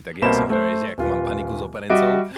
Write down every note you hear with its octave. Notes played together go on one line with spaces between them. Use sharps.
C2 B2 A#3 C5 B5 E7
A3 C5
D#1 F4 B4
G3 F#4 D#5 E5 D6 D7